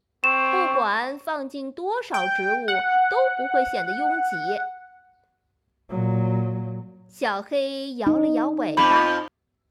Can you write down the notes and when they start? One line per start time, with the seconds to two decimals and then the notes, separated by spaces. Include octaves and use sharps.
0.24 C4 C#6 E7
2.14 G5
2.68 F#5
5.90 A#2 F#3
8.07 D#4
8.77 F2 F3 B5